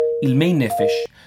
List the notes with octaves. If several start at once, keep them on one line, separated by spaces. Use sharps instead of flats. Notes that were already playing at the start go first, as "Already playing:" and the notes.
Already playing: A#4 D#5
F5
A#4 D#5